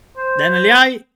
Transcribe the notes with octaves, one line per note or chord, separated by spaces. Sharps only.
C5